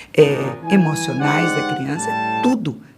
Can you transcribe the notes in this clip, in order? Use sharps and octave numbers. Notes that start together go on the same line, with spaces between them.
G#1 A#2 D4 D#4
E3 G#5
G#3 D#4 G4 C5 D5 F#5
A2 G3 A5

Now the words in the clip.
é, emocionais da criança, tudo.